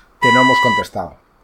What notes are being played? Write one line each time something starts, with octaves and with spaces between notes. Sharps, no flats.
B5